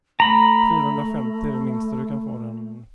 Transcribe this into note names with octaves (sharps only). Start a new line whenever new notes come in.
A3 A#5 B5